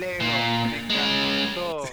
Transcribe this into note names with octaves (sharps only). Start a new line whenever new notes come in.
A#2
G#3 C#4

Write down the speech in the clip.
Lego, me encantó.